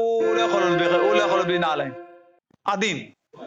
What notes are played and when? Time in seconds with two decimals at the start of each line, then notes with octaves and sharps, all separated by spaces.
0.22 F4 C5